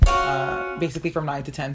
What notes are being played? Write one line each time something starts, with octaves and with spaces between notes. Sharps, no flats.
C#4 F4 F#4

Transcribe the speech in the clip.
uh, basically from 9 to 10.